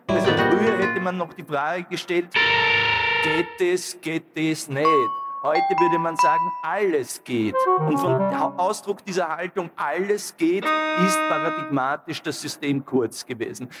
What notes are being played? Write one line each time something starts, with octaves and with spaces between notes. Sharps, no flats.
F#3 G3 E4
A#1 F2 D#3 B3 D5 G5
A#1 G3 F#4 D#5
F#4
F4
A4 A#4
C#6
G5
B5
B5
C5
F#4
D#3
C#4
C3
G3
C#4
D#4 D#6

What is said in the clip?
Also früher hätte man noch die Frage gestellt, geht das, geht das nicht? Heute würde man sagen, alles geht. Und von Ausdruck dieser Haltung, alles geht, ist paradigmatisch das System Kurz gewesen.